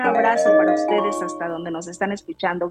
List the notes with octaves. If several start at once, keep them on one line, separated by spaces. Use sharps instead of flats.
C#4 A#4 C#5 G#5
F5
F5
D#5
D#4 G#4 C#5 D#5
F5
F4 C#5 G#5
C#6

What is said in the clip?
abrazo para ustedes hasta donde nos están escuchando.